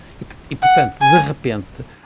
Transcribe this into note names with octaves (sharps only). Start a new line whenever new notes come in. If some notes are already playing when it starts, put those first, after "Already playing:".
F#5
G#5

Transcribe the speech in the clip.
E, e portanto, de repente,